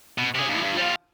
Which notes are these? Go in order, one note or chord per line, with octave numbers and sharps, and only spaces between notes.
B2
C3 G#4
D#2 A2
G2
G3 F4